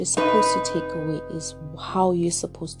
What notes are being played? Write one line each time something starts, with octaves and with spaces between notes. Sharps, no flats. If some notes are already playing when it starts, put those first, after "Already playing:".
D#4 B4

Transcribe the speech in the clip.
you're supposed to take away is how you're supposed